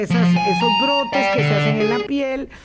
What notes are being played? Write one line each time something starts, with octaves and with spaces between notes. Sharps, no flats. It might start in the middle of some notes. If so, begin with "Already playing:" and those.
F3
G#5
A#5
D5 G5
D3
G#4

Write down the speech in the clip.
Esas, esos brotes que se hacen en la piel